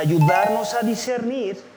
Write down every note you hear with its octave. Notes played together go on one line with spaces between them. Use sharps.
A5
F5
G#5
D#5